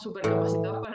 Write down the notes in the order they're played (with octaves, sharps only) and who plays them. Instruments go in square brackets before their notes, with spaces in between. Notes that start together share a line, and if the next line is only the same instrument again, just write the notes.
[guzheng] A2 [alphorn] E3